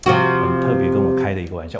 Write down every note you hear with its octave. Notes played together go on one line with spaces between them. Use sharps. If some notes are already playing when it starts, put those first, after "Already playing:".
C3 F3 F#4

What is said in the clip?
很特别跟我开的一个玩笑。